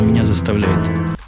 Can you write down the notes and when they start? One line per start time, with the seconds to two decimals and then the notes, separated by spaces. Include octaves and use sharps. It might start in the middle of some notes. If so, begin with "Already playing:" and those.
Already playing: F2 C3 E3 G#3 B3
0.62 G#2 E3 A3